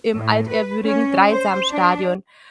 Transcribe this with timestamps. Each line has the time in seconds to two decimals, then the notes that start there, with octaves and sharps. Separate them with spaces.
0.15 A2
0.49 B4
0.85 C#4
1.30 C5
1.70 D4